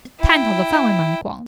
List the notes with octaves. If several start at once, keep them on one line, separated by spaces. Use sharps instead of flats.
E4 G5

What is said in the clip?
探讨的范围蛮广。